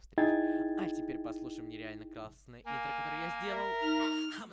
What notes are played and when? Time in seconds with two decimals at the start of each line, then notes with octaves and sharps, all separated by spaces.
0.18 D#4 E4 G#4 G5 G#6 A6
2.65 A#3 G#5
3.49 A#4 E5
3.82 D#4 F6